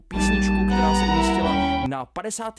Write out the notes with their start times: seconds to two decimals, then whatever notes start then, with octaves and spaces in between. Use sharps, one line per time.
0.14 A#1 G3 A#3 D#4 A5
0.69 B3 G4 F#5 A#5
1.08 E4 A#4
1.42 D#2 C#4 G5 B5